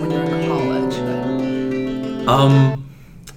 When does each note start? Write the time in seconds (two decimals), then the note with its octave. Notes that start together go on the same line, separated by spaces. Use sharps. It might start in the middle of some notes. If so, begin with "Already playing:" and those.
Already playing: E3 G3 D4
0.10 D3
0.26 D3
0.42 G3
0.58 C3 D4
0.75 F#3
0.90 B2 A3
1.07 F#3
1.23 C3 D4
1.39 G4
1.55 A3
1.71 G4
1.87 A3
2.03 A3
2.19 A3
2.35 A3
2.51 A4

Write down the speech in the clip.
when you were in college, like Um,